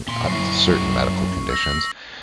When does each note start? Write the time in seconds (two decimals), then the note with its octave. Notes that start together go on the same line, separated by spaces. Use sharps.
0.08 A#2 C6
0.28 F#2 E4 C#6 C7
1.50 E6 A#6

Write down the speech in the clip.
uh, certain medical conditions.